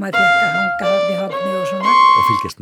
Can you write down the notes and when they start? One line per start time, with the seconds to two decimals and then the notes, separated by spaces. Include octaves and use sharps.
0.13 F5
0.83 D5
1.31 C#5
1.82 C6 C#6